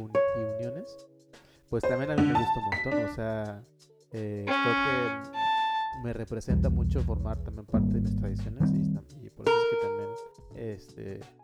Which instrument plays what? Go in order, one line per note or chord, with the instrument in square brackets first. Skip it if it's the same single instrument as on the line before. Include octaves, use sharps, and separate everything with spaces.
[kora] C#5
[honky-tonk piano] C5
D3
A5
B6
D4
[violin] C#4
A5
[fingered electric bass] B1 E2 G3
G#1 F2 G3 A#3
D#3 G3 A3 C4
[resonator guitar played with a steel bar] A#4